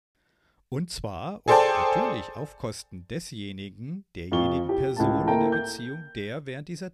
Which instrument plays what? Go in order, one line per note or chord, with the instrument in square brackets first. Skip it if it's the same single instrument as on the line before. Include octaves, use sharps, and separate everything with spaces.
[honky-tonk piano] G#4 A4 C5 D5 G5 A5
[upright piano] F2 F4 C#6 G7
G4
C#2 A2 A5
A#3 E4 A4 G5 A#5
G6